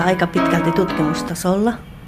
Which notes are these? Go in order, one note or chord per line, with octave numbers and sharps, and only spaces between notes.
E3
E3 C#4 D#4 E4 C5 C#5
G#3 B3 D4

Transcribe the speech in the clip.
aika pitkälti tutkimustasolla.